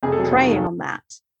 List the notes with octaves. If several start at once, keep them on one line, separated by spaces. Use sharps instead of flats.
F1 G#4
A4
F#3 G#4
D#2
D#3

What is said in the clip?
preying on that.